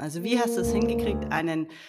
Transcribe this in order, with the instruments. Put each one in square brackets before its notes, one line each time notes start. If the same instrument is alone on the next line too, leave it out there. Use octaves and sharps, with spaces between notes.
[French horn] A#3
[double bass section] D2
D2